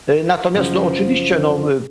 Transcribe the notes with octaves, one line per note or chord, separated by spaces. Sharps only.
F#2 C#3 F3